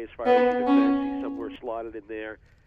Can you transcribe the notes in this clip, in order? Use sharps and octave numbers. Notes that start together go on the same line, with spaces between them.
B3
C#4